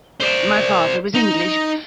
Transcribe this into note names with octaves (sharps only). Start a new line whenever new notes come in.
C5 D5
D#4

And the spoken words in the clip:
My father was English,